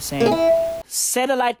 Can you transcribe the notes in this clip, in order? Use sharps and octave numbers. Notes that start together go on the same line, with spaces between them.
A#3
G#4
E4